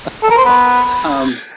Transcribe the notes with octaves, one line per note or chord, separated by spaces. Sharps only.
A4
A#4
C5
B3